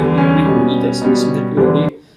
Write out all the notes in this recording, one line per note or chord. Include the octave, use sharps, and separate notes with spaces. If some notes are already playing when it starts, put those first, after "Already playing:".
Already playing: E2 D3 G3
C#4
B2 G3
B2 G3
E2 D3 G3 D4